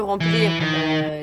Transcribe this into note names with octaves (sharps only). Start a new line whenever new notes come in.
E3
D#3